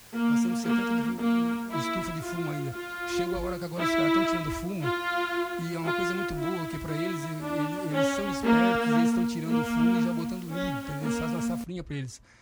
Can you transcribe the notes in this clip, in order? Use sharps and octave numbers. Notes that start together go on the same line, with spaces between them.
A#3
A#3
A#3
E4
F4
F4
E4
F4
F4
E4
E4
D4
C#4
A#3
A#3
C#4
A#3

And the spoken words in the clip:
Nós temos 70 de estufa de fumo ainda. Chegou a hora que agora os caras estão tirando fumo. E é uma coisa muito boa, que para eles, eles, são espertos e eles estão tirando o fumo e já botando milho. Então eles fazem uma safrinha para eles.